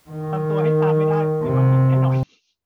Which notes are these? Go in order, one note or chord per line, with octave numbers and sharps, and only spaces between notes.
D#3
C3